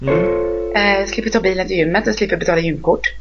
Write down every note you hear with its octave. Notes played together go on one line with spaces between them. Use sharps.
F4 A4 C5 C#5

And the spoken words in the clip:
Mm. Eh, slipper ta bilen till gymmet och slipper betala gymkort.